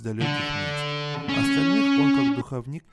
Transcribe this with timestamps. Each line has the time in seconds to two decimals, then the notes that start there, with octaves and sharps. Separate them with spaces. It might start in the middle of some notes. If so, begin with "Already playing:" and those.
0.21 D3 D4
1.29 C#4